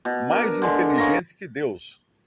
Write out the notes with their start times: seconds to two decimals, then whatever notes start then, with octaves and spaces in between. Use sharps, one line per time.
0.05 B2
0.31 D4 A#4
0.62 D3 G#3
0.98 G#4 C#5 F5 A#5